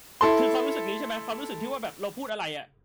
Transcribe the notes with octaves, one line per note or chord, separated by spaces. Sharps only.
E4 A4 C6